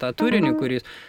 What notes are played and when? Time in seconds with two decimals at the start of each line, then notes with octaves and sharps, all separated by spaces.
0.20 D#4
0.31 G#3
0.43 D#4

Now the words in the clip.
tą turinį, kuris